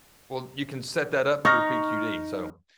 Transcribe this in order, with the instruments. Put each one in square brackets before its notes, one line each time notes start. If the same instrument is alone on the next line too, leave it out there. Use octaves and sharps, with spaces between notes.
[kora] D#4 [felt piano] C#6 F6 A#6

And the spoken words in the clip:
Well, you can set that up through PQD. So